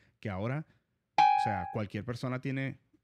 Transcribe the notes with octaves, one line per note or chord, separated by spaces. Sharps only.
G5 G#5